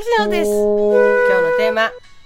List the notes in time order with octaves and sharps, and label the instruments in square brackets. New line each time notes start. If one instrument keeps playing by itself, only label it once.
[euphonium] G#3
[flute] B4